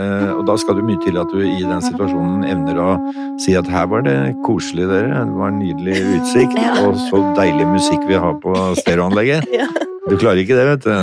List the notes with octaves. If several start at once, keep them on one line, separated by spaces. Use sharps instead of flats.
D4
E4
C#4
D4
B3
B3
C#4
C#4
C#4
B3
D4
F#4
E4
F#4
G4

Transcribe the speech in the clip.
og da skal det mye til at du i den situasjonen evner å si at her var det koselig, dere, det var en nydelig utsikt, Ja. og så deilig musikk vi har på stereoanlegget. Ja. Du klarer ikke det, vet du.